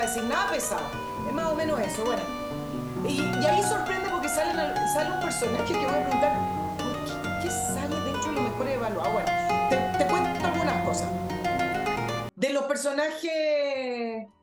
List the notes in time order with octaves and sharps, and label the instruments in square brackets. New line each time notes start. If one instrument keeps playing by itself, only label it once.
[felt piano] A#3 [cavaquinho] F#5
[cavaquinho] D5
[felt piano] A#4
[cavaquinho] B4
[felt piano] A#4 [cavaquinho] D5
[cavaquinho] D#5
[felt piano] A#3
[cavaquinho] D5
[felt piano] D#2 [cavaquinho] B4
[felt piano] F1
F#3
F1
[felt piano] D4 [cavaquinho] D#4
[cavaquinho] D5
[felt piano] D4 [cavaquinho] D5
[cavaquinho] D5
[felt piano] B3
D3
B2
B1
[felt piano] B1 [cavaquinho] F5
[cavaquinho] F#5
[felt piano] B1
[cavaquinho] G#5
[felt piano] D#4 [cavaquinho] F#5
[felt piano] B3 [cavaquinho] F5
[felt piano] D#4 [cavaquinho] F#5
[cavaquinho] F5
[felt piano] D#4
[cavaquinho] G#5
[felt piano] F#3 [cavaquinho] F#5
[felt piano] D3 [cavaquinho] G#5
[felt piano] B3 [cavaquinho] F#5
[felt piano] F#3 [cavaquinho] F5
[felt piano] F#1 [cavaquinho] D5
[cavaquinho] A#4
[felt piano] F#1
[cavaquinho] G#4
[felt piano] F2 [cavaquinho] F#4
[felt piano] F2 [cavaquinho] G#4
[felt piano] F#2
D#3
[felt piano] D4 [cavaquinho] D5
[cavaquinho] D#5
[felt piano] D4
[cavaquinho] F5
[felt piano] F#1 [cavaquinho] F5
[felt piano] A#3 [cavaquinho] F#5
[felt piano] F#2
[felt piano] F#2 [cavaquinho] D5
[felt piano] G#3 [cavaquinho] B4
[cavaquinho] A#4
[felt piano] A#2 [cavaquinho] G#4
[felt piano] D#4
D#4
[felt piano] F3 [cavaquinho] F4
[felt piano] F3 [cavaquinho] F4
[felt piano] F#2 [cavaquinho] G#4
[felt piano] F#2 [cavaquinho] F#4
[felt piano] F3 [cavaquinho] F#4
[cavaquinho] G#4
[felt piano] F2
[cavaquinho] F4
F4
[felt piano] F#1 [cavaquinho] D#4
[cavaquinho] F4
[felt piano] F3
[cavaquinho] F4
[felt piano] F#1
F#3
[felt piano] D#3 [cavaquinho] D#4
[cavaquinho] F4
[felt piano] F2
[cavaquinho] F4
[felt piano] G#3 [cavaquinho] F#4
[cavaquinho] G#4
[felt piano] A#2 [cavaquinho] A#4
[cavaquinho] D5